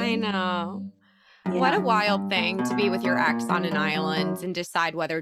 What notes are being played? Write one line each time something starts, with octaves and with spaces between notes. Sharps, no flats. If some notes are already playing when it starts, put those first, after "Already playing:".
Already playing: G2
F#2
F#2
G2
A2
B2
B2
A#2
B2
A#2
F#2
G2
F#2
F#2